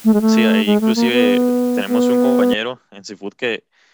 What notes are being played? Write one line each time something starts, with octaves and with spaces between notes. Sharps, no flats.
A3
G#3
A3
G#3
A3
A#3
B3
B3